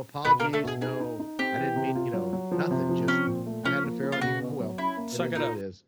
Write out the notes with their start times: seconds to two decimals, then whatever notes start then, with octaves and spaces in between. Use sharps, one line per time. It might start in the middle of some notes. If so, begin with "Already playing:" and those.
0.25 B2 B3 B4
0.40 A#3 A#4
0.44 D4
0.53 A3 A4
0.63 B2 G#4
0.82 D#4 G#4
1.00 D#4
1.19 D#4
1.39 C4 G4
1.58 E3
1.76 C3
1.95 F4
2.13 F#3
2.33 F#3
2.52 F3
2.71 C3
2.89 F3
3.08 C4 C#4
3.27 A#2
3.46 A3
3.65 F3 C#4
3.84 A#3
4.03 C#3
4.12 F4
4.21 B2 F#4
4.40 B3
4.60 F#3
4.78 C#4 E4
4.97 A#3
5.16 A#3
5.35 D#4 F4